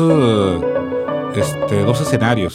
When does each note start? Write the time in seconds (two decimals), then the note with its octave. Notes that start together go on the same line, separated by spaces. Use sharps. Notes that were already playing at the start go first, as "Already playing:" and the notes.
0.10 F2 C#5
0.42 D3
0.62 B4
0.75 F2 C#5
0.92 B4
1.08 D3 D5
1.24 B4
1.41 D2 C#5
1.62 C#5
1.74 D3
1.84 D5
2.05 F2 D5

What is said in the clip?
Uh, este, dos escenarios.